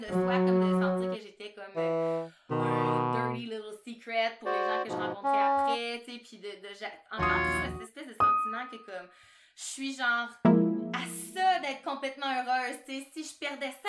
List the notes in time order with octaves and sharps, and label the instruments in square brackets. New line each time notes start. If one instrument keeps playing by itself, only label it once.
[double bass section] F#3
[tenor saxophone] E3
[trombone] B2 [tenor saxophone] D#3
[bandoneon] F#4 C5 D5
G#2 B2 F3
C#4
[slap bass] A#1 D#2 F#3 [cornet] F4 [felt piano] F#4 D#6 [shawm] C#5
[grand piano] D#6
[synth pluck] F3 G#3 A#3 E4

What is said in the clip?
de soi, comme de sentir que j'étais comme... euh, un dirty little secret pour les gens que je rencontrais après, tu sais, puis de, de encore toujours cette espèce de sentiment que comme je suis genre à ça d'être complètement heureuse, tu sais, si je perdais